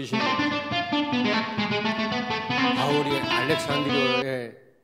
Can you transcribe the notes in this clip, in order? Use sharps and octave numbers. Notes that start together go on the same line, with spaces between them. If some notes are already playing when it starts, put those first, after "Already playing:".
A3
D4
C4
D4
D4
F4
D4
B3
G#3
A3
G#3
G#3
A3
A3
B3
A3
B3
C4
B3
C4
D4
E4
E4
F4
E4
C4
B3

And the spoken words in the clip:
26절. 바울이 알렉산드리오에